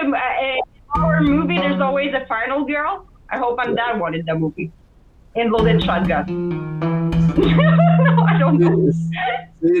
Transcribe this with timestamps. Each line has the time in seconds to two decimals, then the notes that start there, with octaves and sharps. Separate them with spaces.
0.95 E3
1.26 F3
1.57 F#3
5.58 E3
5.81 F#3
6.04 F#3
6.28 F3
6.51 D#3
6.81 E3
7.12 E3
7.28 D3
7.36 D#3
7.43 E3